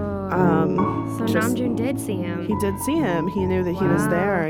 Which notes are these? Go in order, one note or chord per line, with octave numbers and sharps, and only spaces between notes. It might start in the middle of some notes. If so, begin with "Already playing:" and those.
Already playing: F#1
F#2 D3 F#3
A1 C#6
G#2 F#3
A1
G#2 F#3
F#1 B5
B5
F#2 D3
B5
F#1 A5
F#2 D3